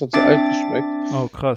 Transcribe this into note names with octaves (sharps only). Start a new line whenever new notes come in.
C4 D4 E5 D6 A6 D7